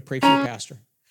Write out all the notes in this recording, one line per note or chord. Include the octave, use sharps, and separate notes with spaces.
C#4 A#5